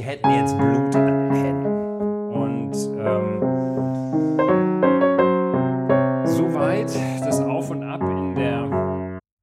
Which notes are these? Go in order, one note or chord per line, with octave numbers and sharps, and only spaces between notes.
C#3 G#5
C#3
C#3 E5
C#3
G#3
G#3
C#3
G#3
F#3 C5
C3
C3
D#3
C5
F#3 C#5
C#4 C5
C#5
F#3 C5
C3
C3 C#5
E3
C3 C#5
C3
E5
C#3 D#5
C#3
F#2
C#3
F#2 E5